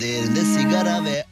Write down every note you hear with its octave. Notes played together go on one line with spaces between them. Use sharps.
G#3 D#4